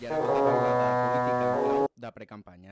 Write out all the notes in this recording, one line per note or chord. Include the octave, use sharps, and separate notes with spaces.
D#3
B2
C#3
B2
C#3